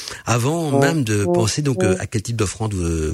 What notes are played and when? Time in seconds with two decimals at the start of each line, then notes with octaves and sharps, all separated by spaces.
0.72 C#3
1.24 F3
1.77 F#3